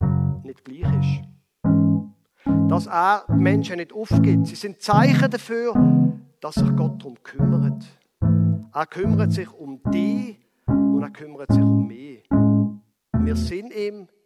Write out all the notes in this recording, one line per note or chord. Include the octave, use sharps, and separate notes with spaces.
F#2 C#3 F#3
F#2 C#3 F#3
G#2 E3 G#3 C#4
G#2 E3 G#3 C#4
A2 E3 A3 C#4
A2 E3 A3 C#4
C#3 E3 G#3 B3
C#3 E3 G#3 B3
C#3 F#3 A3
C#3 F#3 A3
G#2 E3 A3
G#2 E3 A3
B2 G#3 C#4
B2 G#3 C#4
A2 G#3 C#4
A2 G#3 C#4
E2 B2 A3